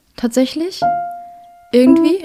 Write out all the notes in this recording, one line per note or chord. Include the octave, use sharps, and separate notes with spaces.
F5
E4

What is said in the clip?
tatsächlich. Irgendwie.